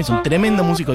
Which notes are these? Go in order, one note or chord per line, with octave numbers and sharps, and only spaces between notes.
F4
G4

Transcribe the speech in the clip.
es un tremendo músico